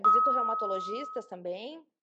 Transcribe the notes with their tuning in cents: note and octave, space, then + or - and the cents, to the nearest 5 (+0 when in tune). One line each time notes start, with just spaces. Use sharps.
D#6 +40